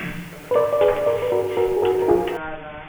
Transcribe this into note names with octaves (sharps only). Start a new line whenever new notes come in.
B4
A#4 D5
D5
G#4 B4
A#4 D5
B4
F#4 A#4
F#4 A#4
G#4
F#4 A#4
A#4
F4 G#4